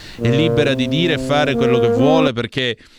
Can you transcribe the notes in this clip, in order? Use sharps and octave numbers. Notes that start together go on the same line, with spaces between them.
A#2
C3
A#3
C4